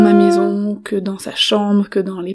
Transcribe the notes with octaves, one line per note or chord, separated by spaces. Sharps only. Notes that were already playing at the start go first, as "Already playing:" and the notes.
Already playing: F4